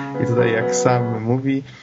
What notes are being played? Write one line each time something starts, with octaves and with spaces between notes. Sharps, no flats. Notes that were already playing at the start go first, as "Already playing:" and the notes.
Already playing: C#3
B3
F#3
B3
F#3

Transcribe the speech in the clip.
I tutaj jak sam mówi,